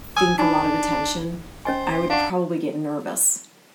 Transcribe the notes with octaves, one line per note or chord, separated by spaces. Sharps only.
G#5 D#6 E6
D4 D#4 G#5 B5
C#4 C5 D#5 G#5
D4 F5 F#5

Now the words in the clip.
think a lot of attention, I would probably get nervous.